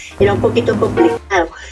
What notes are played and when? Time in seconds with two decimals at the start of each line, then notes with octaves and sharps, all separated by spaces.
0.20 G#2 B2
0.73 G#3
0.97 F#4 A#4 G5